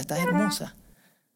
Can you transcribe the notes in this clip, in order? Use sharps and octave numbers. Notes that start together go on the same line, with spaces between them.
C5
B4
D4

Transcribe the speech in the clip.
estás hermosa.